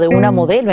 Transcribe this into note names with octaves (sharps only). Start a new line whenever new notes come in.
B2 B3